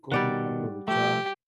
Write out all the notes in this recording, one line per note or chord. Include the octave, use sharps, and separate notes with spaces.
B2 D#3 G3 D5 F#5
F3 A3 G4